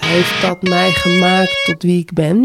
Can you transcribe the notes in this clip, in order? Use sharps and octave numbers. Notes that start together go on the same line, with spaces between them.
G#3 A#3
C#5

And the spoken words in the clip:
Heeft dat mij gemaakt tot wie ik ben?